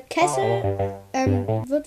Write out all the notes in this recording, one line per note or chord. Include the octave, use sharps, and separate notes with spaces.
D3
C3
A2
A#2
G2
G2
G2
A2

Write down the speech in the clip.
Kessel ähm, wird